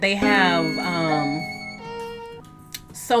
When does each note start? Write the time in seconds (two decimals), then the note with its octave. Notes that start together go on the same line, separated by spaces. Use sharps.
0.22 G#3 C4 D4 C#7
1.09 D#5 F#5 G5
1.81 A#4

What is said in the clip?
they have um so